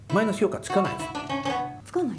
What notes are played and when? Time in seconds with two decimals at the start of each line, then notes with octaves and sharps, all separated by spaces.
0.10 E4
0.70 F#4
0.85 E4
0.99 E4
1.15 D4
1.29 C#4
1.45 C#4
1.50 B3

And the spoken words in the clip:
マイナス評価つかないです。つかない。